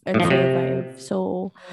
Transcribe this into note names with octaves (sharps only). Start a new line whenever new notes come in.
A2
F3
F2
C3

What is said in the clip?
and survive. So,